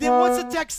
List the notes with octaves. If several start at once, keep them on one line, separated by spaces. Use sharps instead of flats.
B3